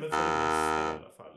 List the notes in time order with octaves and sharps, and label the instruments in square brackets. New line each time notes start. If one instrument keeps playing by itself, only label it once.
[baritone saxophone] D#2